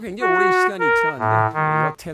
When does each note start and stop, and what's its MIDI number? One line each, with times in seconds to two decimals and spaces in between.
0.21 0.67 66
0.79 1.09 70
1.19 1.47 45
1.54 1.87 51